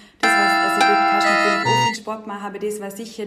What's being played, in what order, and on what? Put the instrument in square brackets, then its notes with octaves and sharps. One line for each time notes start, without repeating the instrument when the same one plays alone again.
[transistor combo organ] E4 F5 E6 [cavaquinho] G5 [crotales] A6 C7
[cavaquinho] G5
[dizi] D#5 [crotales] A6 B6
[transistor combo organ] B2 [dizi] A#5